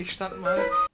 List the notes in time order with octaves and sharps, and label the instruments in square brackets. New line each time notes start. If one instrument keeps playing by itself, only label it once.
[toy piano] A#4
[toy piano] C#5 [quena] F6
[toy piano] E4 A#5 [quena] B4
[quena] D#6